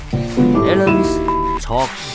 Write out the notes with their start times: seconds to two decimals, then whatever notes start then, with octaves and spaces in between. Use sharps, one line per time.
0.13 A#1
0.37 D3 F3 F#3 G#3 B3
0.54 G1 A2 A3 G4 D6
0.86 D#2 D#4 E4 F#4 D#7 E7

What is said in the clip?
伦 Allen's Talk